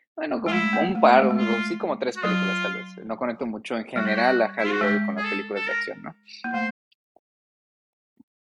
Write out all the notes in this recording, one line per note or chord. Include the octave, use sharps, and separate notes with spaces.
G#3 F4
A3 E4
A#3
A3
G#3
A3
G#3
F4
F#4
F#3 F4
G3 F#4
G4
F#4
E4
F4
F#4
G#3 G4
G#4
A4
A4
A#4
A#3
A3 C5